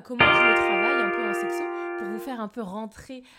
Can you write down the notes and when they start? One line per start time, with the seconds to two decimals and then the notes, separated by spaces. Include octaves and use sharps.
0.20 F4 G4 A#4 D#5